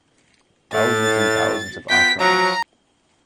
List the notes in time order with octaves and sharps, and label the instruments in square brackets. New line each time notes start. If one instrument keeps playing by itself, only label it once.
[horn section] A2 [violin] A6
[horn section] B3 F4 G5 [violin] B6
[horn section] F3 F#3 [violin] A#5